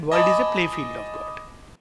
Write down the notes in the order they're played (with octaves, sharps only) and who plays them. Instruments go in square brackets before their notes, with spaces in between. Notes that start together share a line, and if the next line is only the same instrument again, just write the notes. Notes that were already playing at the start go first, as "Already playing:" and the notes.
[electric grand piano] D#5 G#5 A5 B5 D6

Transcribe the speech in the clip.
world is a playfield of God.